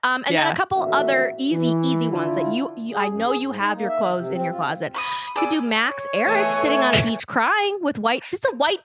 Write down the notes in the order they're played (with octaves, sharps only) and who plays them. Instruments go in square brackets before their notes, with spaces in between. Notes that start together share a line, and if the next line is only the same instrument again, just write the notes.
[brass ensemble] A1 F2 A#2 D3 F#4 E5
E3
D3 E4 F4
[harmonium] G#4
F#2
G#4
G#2
D#4
A#3
E5
D#3
C3
C4
F4
[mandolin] B5 C#6 D#6
G#4 D5 E6
[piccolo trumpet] C#5
[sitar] E3 G#3 B3 [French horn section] A3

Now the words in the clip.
Um, and then a couple other easy, easy ones that you, you, I know you have your clothes in your closet. You could do Max Ehrich sitting on a beach crying with white, just a white